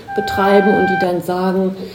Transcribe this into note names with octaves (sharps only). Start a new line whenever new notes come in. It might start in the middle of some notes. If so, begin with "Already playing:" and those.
G5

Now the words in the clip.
betreiben und die dann sagen,